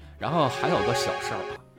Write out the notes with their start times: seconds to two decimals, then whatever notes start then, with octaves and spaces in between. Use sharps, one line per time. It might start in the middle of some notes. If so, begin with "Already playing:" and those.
0.17 F#4 G#4 C#5 G5 G#5